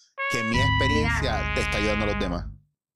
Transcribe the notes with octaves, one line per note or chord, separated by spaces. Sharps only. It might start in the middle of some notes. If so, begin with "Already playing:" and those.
C#5
G#1 D2 B5
G#3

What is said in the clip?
que mi experiencia te está ayudando a los demás